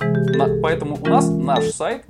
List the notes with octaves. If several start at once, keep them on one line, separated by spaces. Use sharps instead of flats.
C3 E3 G#3 G#4
G4
G4
A4
G#4
E3 G#3 C#4 F4 A#4
A4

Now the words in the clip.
на, поэтому у нас наш сайт